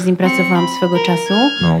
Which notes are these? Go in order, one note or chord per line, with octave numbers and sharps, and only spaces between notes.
C4 C#7
B5
A#4
F6 G#6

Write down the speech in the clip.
z nim pracowałam swego czasu. No